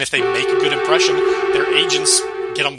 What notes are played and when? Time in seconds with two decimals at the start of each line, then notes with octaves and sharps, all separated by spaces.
0.18 F#4 G4 A4